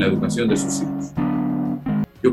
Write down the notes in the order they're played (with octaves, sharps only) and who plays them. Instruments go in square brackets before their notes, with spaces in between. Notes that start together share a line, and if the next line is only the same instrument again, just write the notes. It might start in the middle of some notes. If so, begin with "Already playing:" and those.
Already playing: [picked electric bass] D#3 G#3 B3
D3 G3 A#3 C#4
D3 F#3 B3 D4
D#3 G#3 C4